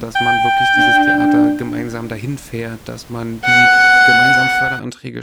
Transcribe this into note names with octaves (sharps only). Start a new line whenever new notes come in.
G5
D4
F#5